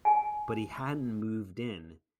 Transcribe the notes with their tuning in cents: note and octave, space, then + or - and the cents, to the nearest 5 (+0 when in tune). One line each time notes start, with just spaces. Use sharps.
G#5 +20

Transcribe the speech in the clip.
but he hadn't moved in.